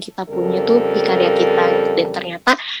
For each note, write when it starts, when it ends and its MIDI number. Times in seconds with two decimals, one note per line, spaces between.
0.29 2.39 41
0.29 2.39 49
0.29 2.39 55
0.29 2.39 69
0.29 2.39 70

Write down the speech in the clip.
kita punya tuh di karya kita gitu. Dan ternyata